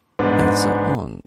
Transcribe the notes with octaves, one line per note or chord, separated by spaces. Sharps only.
G#2 G#3 B3 D4